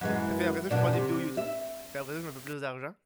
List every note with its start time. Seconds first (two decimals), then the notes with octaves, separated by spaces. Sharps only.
0.01 F#2 E3 G#3
0.71 F#2 B2 D4
0.93 C3
1.37 E5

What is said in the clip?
Ça fait après ça, je peux faire des vidéos YouTube. Puis après ça, je me fais plus d'argent.